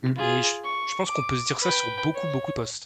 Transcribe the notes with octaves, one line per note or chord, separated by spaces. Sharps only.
F4 G#4
C#6
D6
B4 G5
C#5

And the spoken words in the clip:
Mm. Et je, je pense qu'on peut se dire ça sur beaucoup beaucoup de postes.